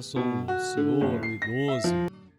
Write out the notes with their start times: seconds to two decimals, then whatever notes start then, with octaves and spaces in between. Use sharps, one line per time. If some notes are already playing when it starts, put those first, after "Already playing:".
0.16 B2
0.48 F#4
0.77 D3
1.01 F#1
1.23 C7
1.42 A#6
1.68 E5
1.84 F3